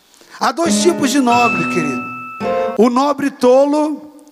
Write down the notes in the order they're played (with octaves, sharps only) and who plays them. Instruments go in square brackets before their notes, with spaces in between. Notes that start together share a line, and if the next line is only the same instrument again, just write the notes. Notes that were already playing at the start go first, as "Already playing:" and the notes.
[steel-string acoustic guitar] G#3 D4
[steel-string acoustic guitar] E2 B2 [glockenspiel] E6 E7
[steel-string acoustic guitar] A3 A#3 C5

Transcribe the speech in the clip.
Há dois tipos de nobre, querido: o nobre tolo